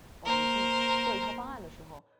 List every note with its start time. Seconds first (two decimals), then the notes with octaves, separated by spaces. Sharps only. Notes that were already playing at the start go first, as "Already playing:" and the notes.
0.24 A#3 A#4 C5